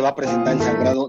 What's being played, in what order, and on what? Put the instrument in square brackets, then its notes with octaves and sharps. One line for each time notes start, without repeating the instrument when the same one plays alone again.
[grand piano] B2 F4 F5 [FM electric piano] A#3 C5 [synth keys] G5 G#5 D#6
[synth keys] D#3 D4 E4
[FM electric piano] G2 A#4 B6 [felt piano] A3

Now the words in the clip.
va a presentar el sangrado